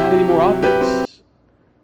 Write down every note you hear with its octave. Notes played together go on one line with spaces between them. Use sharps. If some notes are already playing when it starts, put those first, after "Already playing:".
Already playing: C3 E4 G4
F#3
C3
F#3
F#3 G4 B4
C4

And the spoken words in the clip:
have any more offense.